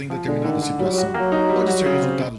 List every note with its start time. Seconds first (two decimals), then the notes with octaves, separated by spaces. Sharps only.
0.10 F3
0.28 D3 G#3
0.44 D3 D#3
0.62 D3
0.79 F#3 G3
0.92 F#3
0.98 F#4
1.14 A#3
1.20 F#3
1.32 D#4
1.49 G3
1.68 F#4
1.86 C#3
2.02 C4